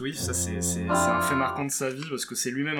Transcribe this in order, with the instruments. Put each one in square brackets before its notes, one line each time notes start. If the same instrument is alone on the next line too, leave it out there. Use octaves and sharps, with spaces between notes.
[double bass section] F2
[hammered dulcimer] D4 E4 G4 [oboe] F4